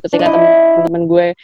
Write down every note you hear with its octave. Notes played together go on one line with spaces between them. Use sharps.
D4
D#5
E4